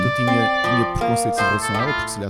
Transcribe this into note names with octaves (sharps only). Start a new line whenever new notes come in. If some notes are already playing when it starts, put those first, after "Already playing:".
Already playing: D5
C4
F3
A#3
A2 C5
A4
A2 G4
F4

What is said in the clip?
Uhum. eu tinha, tinha preconceitos em relação a ela, porque se calhar